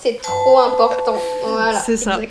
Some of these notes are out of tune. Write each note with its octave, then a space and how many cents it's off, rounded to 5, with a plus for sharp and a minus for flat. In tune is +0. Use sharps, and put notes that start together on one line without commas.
B4 +45 A5 -15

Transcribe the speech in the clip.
C'est trop important, voilà. c'est ça.